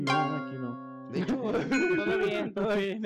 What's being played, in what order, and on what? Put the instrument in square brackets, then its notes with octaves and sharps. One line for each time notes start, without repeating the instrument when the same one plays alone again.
[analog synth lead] C3 [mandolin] C#5 F5 [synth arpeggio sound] G5 C6
[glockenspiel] F#6 C#7 D#7